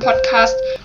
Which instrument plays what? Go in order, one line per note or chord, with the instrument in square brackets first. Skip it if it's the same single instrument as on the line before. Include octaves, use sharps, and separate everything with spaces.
[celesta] C5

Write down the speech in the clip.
Podcast,